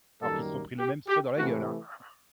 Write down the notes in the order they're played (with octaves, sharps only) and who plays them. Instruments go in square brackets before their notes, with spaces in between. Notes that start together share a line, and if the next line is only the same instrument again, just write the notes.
[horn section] F#2 D#3 G3 A#3 A4
G4
G4
C3 E3 A3 F#4